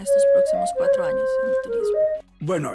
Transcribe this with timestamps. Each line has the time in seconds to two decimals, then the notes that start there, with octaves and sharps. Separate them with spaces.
0.05 C#5
0.46 D#5
0.55 F5
0.75 C5
0.83 C#5
0.92 C5
1.67 A#4
1.80 G#4
1.94 D#5